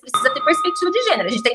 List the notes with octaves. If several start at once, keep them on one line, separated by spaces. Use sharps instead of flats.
D#6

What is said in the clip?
precisa ter perspectiva de gênero. A gente tem